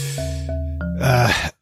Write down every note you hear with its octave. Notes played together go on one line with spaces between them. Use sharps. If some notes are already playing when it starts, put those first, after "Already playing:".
Already playing: C#3
D#2
D#2
F3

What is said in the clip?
äh,